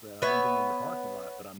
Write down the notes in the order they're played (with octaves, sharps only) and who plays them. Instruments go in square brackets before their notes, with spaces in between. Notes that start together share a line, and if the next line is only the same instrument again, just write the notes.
[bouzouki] B3 B4 C#5 E5